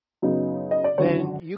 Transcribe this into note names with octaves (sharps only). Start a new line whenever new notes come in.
F#2 C#3 F#3 B3 D#4
D#5
D5
G#1 F#2 D3 F#3 C#5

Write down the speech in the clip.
than you